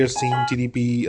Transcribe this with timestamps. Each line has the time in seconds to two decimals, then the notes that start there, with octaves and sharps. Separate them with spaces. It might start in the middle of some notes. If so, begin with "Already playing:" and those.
0.16 G#5 A5
0.31 G#5 C#6 F6 B6 F#7